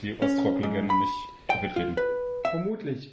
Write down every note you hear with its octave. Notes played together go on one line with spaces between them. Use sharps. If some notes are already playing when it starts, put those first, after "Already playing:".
C#4
G#2
B5
G5
F4
B4
E5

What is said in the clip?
die Ostrock-Legenden nicht aufgetreten. Vermutlich,